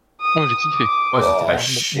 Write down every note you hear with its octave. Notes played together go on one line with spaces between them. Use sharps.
D#6
D6